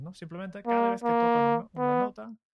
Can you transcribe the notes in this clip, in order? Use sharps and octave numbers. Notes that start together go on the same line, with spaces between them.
A#3
A#3
B3